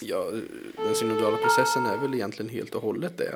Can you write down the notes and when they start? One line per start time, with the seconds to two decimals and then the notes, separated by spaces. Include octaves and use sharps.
0.79 A4
1.44 A#5 F6